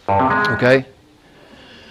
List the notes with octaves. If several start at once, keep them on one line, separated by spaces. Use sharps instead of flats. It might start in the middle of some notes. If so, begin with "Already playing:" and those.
G2
C3
G#3